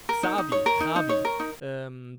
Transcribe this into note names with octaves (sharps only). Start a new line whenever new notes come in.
A#4
D#4
D#4
C#5
A#4
D#4
D#4
C#5
A#4
D#4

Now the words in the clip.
Xavi, Xavi, ähm,